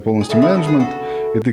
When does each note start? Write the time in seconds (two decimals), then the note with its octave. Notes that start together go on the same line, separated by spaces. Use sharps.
0.21 G#4
0.29 C#3 E3 B3 F#4 A4
0.42 E4 G#4
0.49 B4
0.54 F#4 A4
0.67 G#4 B4
0.80 F#4 A4